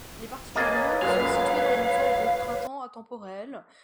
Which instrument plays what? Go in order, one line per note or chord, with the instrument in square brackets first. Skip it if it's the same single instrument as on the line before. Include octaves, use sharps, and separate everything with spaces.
[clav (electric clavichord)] A#3 G#4 [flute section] B4 C#5 [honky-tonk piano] D#5 A6 D#7
[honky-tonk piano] F#2 F#4 [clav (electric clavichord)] A#2 G#3 [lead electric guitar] F5